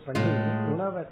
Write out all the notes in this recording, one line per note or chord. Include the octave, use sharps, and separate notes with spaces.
A2 G#3 F4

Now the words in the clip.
பண்ணி உணவை